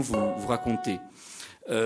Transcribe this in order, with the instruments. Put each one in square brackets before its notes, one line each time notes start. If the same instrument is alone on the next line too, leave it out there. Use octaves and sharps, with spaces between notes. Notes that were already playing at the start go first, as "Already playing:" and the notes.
[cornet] F#4 [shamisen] C#5